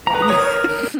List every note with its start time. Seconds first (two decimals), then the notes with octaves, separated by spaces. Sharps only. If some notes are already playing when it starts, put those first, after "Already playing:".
0.07 A#5
0.15 B4
0.22 D#6
0.30 C#5
0.37 A#4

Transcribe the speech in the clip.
Э,